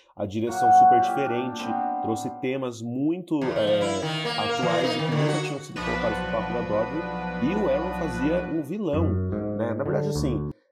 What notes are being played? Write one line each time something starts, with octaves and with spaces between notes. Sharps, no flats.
F#3 A#3 F#4 F#5
A#2 G4
D4
B3 C4
E2
A3
F3
E4
D#3
A#3
A#4
E3
D#4
D#3
D3
F#4
B1 F3 B3 D4 F#4 B4
F#2
G#2
D3
D2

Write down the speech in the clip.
a direção super diferente, trouxe temas muito é, atuais e que nunca tinham sido colocados no palco da Broadway. E o Aaron fazia um vilão, né? Na verdade, assim,